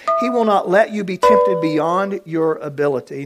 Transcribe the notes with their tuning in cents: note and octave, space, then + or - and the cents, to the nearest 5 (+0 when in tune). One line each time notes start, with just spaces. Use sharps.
E5 +0 D#6 -35
B4 -5 D5 +0 B5 +25